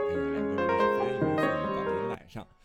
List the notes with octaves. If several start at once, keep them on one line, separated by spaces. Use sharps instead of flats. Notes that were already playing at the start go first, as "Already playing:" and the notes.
Already playing: G#4 C#5
C#4
G#3
F4 C5
A#4
G#3 C5
G4
D#3
D#5
C4 C#5
G3
A#4